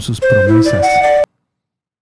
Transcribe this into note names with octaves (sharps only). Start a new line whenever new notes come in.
C5
E4
D5
F#5
D5